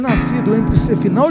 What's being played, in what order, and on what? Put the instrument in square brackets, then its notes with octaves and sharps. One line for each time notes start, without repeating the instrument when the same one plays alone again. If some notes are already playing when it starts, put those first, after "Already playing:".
[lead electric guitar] E2 C#3